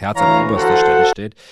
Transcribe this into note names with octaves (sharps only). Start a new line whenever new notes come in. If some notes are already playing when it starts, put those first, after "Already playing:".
D2 E3 C#5 F5 A#5
F#4 A4 C5 F#5